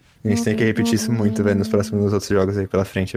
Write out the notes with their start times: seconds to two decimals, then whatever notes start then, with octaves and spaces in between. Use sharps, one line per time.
0.26 A#3
0.50 A3
0.74 A#3
0.98 A3